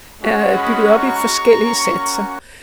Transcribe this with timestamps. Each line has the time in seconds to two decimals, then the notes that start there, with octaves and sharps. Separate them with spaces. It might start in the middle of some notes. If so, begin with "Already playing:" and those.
0.21 G#3 C#4 F#4
0.55 B5 D#6
0.88 A#5 C#6
1.55 A#3 C#4 F#4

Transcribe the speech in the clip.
er bygget op i forskellige satser.